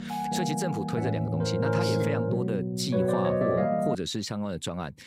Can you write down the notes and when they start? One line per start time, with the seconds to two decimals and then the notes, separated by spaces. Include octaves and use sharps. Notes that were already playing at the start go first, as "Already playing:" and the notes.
Already playing: E3 G3 A#3
0.10 F#5 G#5
0.31 E3 G3 A#3
0.97 A2 E3 A3 C#4 E5 F#5
1.40 A#4 C5
1.62 A2 E3 A3 C#4 A#4 C5
2.28 B2 F#3 B3
2.92 B2 F#3 B3 B4 C#5
3.08 C5 D5
3.25 C#5 D#5
3.41 D5 E5
3.57 E3 G3 A#3 D#5 F5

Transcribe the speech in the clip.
所以其实政府推这两个东西，那它也非常多的计划或或者是相关的专案。